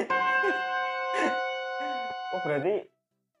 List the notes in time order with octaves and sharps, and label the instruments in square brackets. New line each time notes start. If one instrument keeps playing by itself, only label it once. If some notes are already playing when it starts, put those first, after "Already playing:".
[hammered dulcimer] C5 [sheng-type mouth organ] F#5